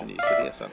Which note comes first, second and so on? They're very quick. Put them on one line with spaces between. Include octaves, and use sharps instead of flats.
F5 D5 E5